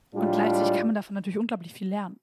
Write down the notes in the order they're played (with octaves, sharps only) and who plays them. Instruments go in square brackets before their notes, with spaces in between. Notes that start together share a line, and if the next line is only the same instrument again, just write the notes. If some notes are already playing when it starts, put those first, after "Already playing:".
[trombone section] A2 G3 G#3 D4 F4